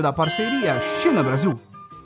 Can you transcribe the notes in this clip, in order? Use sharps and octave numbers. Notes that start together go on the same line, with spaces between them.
F4 F5 G6 F#7 G7
D4 D#4 F4 G#4